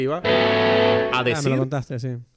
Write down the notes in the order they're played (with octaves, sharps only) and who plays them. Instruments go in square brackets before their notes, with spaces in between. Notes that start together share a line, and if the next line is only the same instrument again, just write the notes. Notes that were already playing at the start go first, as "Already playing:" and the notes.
[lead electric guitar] G#2 B3 [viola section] F#3 C#4 [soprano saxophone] A3 [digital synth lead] B4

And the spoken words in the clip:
iba a Ah, me decir lo contaste, sí.